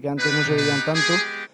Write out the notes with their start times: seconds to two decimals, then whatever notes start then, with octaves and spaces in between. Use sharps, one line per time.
0.17 B3 D#4 G4 B4
0.55 B4
0.93 G#3 B3 G4 G#4